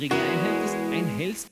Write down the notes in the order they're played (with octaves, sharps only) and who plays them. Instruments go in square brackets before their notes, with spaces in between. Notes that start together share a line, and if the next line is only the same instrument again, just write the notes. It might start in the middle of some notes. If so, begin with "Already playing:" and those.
[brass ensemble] E2 [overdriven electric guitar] G#3 [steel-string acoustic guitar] B3 E4 A#4 [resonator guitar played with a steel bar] F#4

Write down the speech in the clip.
Regeln einhältst, einhältst